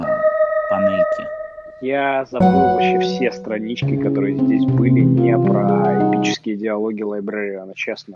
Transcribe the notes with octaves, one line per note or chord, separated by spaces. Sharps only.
D#5
F#3 F#4 B4 F#5
C#3
E4
C4
C3
E3
F4
G3
G#4
F#5
D#4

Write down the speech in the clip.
панельке? Я забыл вообще все странички, которые здесь были, не про эпические диалоги Лайбрериана, честно.